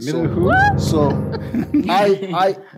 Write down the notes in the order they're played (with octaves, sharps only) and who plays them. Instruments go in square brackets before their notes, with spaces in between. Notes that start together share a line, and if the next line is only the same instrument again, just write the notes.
[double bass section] C#2 F#2 A2 C3 D#3